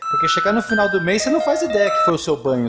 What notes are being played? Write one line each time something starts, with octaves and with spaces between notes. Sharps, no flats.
E6
F#6
G6
D#5
F5
D#5
E6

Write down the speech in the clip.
Porque chegar no final do mês você não faz ideia que foi o seu banho,